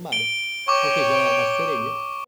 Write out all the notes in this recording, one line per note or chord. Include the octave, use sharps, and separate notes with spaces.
D7 G7
C#5 G5 C#6 D6